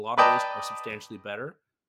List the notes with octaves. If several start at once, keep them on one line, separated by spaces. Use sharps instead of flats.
B4 D5 D#5 G5 A5 A#5